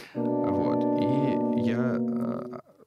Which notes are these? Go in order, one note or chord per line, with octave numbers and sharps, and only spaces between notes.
B2 A#3 D4